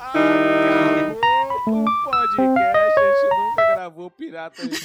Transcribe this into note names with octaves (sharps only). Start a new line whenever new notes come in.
D#3 G3 D#4 E4
A#5
B5
A3
D6
E6
C4
F5
D#5
C#5
A#5
E5